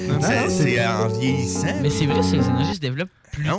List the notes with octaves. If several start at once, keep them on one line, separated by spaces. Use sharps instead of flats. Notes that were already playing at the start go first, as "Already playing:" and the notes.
Already playing: F#2 F#3
G4
F#3
F#3
A3
F#2
F#2
A3
F#2
C4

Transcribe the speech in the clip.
c'est- Non, non, c'est- C'est en vieillissant. Mais c'est vrai, ces énergies se développent plus Non.